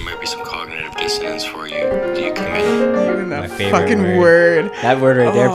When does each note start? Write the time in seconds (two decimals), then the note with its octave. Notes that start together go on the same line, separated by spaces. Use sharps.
0.11 A#4 A#5
0.25 A#4 A#5
0.39 A#4 A#5
0.82 A#5
0.95 G#4 G#5
1.24 D#4 D#5
1.72 D5
1.81 C4 C5
1.91 G3 G4
2.03 F4
2.13 F4
2.23 D#4
2.37 G3 G4
2.51 G#3 G#4
2.65 A#3 A#4
2.79 C4 C5
2.94 D4 D5
3.08 F4 F5
3.50 G4 G5
3.64 G#4 G#5
3.78 G#4 G#5
4.35 G#4 G#5
4.56 A#4 A#5
4.77 G#4 G#5
4.91 G4 G5
5.05 A#4 A#5
5.19 G#4 G#5